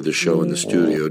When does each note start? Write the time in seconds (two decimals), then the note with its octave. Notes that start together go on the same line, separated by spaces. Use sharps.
0.21 F3
0.63 G#1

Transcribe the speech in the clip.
the show in the studio.